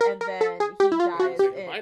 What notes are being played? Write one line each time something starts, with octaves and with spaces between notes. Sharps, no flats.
A#4
A#4
A4
G#4
G4
E4
F4
F#4
G4